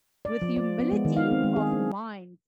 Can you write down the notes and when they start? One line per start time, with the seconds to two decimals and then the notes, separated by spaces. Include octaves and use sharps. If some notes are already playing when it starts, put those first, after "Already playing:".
0.25 D5
0.42 F3
0.56 D5
0.79 B3
0.92 G#3
1.05 D#3
1.17 F5
1.31 C4
1.43 G#3
1.56 G#4
1.72 D4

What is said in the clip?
With humility of mind,